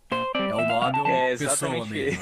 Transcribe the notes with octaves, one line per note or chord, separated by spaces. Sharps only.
A#2 C5
G3 C4 D5
E2 E5
F5
C3 G3 F5
A5
F2 A5